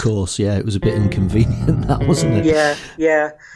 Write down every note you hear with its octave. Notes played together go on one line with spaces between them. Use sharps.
F3
D1
D#1
A#1
G#1
C#3
E3